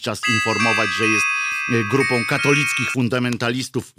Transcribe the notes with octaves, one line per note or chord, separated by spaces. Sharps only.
D#6 G#6 B6 C7 E7 F#7
C#6 D6 G6 D7
D#7
A#6 C#7
F6 D#7 E7